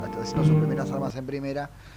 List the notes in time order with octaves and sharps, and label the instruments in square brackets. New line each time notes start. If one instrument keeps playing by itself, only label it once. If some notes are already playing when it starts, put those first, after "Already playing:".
Already playing: [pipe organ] G2 F3 A#3 F4 A4
[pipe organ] D3 G3 A#3 [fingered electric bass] D#3